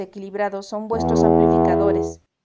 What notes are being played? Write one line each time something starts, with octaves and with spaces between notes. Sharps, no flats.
E2